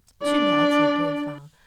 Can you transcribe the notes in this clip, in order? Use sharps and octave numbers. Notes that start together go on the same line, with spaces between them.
D4 D5